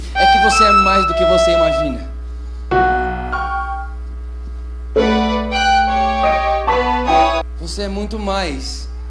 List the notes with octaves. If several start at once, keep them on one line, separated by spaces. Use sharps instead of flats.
G5
E6
E5
B1 F#4
G5 C#6 F6
A3 B4 D5 F#5
G5 F#6
G4 C#5
D#5 D7
B3 B4 A5 C#6 B6
E4 B4 C#5 G5 G#5 D#6